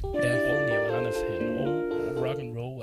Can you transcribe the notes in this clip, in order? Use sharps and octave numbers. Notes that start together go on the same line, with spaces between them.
G4
D4 F4 D5
E4 G4
F4 A4
G4 A#4
F4 A4 C5
F4 A4
A#3 D4
D4 F4 A#4
F4 A4
F4 A4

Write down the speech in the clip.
Ja. Og Nirvana-fan. Og rock and roll.